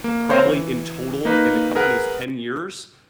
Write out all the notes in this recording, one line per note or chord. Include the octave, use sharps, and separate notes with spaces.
A#3
C4 A#4 C5 C#5
E3
A#3 D#4 B4
G#4 A#4 B4 F#5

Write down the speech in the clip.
probably in total in the company's 10 years